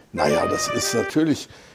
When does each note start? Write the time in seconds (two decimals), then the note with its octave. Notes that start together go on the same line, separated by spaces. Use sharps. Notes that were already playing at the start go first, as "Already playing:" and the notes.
0.18 C5
0.30 D5
0.40 A#2 D#5
0.54 D#5
0.68 D5
0.82 G4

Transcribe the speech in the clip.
Naja, das ist natürlich